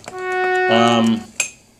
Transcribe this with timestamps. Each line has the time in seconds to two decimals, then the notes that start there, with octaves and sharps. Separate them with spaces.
0.13 F#4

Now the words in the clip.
Um,